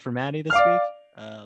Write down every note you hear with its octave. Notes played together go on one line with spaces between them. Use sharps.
D5 F5 D6 F6